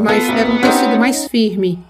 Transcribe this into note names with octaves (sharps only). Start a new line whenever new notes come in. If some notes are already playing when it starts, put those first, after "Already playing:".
B3 F4 A4
A1
C4 C#4 D#4 G4 F#5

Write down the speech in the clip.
mas era um tecido mais firme.